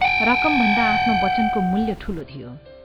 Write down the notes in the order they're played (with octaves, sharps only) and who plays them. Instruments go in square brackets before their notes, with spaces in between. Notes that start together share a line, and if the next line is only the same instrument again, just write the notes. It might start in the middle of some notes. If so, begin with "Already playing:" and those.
[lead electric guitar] F#5 G5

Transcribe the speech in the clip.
रकमभन्दा आफ्नो वचनको मूल्य ठूलो थियो।